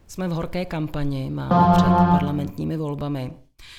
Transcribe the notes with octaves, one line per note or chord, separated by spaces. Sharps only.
F#2 F3